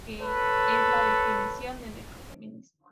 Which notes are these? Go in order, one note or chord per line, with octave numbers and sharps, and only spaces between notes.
A4 B4 C#5